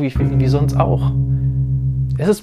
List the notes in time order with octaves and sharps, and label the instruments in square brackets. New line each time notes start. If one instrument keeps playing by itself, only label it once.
[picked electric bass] C2 C#3